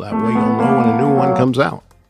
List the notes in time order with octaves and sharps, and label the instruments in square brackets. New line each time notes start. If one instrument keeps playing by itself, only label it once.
[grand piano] A3
B3
A#3
F#3